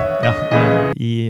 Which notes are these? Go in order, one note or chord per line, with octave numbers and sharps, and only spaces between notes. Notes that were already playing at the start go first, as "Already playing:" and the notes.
Already playing: D#2 E3 C#5 D#5 E5 F#5
D#5
C#2 C#3 E3 D#5